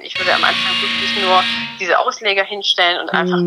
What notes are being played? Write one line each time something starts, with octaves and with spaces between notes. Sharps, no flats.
A#3 C#5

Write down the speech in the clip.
Ich würde am Anfang wirklich nur diese Ausleger hinstellen und einfach mhm.